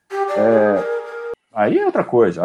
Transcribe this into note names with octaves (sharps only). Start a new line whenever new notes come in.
G4
D5
G#4
A#4
A#4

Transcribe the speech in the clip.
É, aí é outra coisa.